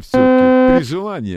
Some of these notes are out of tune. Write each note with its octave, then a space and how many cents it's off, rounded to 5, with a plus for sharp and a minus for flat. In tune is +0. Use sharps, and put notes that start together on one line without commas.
C4 -35